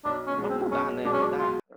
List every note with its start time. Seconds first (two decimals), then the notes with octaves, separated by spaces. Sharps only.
0.05 B1 D4
0.27 C#4
0.38 B2 G#3
0.50 C4
0.71 B1 C#4
1.05 B2 G#3 D4
1.13 C#4
1.21 D4
1.38 F4